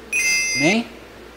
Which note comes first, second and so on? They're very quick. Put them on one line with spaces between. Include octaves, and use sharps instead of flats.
D#7 E7 C7